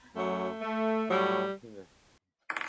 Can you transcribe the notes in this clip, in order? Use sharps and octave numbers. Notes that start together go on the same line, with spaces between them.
F#2 F#3 A3
A3
A2 F#3 G3